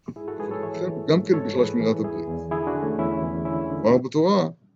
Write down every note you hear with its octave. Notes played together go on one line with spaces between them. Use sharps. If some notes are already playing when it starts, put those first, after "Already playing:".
G#2 E4 G#4
F#4 A4
G#2 G#4 B4
A4 C#5
E3 C#5 E5
E3
G#2
G#2 A4 C#5
E3 G#4 B4
E3
E2 E4 G#4
E2
D3 E4 G#4
D4 F#4
D3
A3 C#4
E2 C#4 E4
E2
D3 C#4 E4
D3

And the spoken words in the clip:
פי כן הוא גם כן בכלל שמירת הברית. כמובן בתורה,